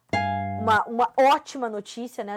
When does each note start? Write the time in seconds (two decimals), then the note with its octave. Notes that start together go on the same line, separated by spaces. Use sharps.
0.13 G2 F5 G#5